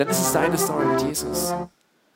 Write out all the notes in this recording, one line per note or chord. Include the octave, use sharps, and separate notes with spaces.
C3 A4
D2 G4
F3 B4
D2 G4
C3 E4
D2
D2
F3
D2 F4